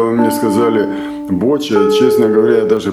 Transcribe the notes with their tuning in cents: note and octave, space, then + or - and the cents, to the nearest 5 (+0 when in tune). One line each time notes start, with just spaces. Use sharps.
D4 -5
G#4 +45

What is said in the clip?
вы мне сказали Боча, честно говоря, я даже